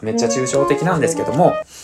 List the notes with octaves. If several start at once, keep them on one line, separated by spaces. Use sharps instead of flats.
A#3
C#5
F4
G#4
D#3
E3
D4
D#5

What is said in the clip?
めっちゃ抽象的なんですけども、